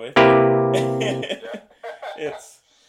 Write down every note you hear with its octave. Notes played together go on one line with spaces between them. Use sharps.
C3 A#3 E4 G4 B4